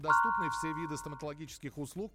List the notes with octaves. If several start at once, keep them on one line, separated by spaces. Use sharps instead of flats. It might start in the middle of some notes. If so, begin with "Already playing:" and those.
A#5 C6 C#6 F6 F#6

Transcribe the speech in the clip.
доступны все виды стоматологических услуг